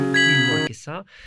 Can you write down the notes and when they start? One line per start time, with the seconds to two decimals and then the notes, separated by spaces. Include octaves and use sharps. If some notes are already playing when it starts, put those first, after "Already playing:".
Already playing: C#3 F#3
0.14 G#6 B6 F#7
0.51 D#3